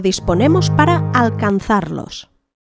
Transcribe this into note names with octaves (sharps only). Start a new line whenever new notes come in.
G#2 D#3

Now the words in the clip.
disponemos para alcanzarlos.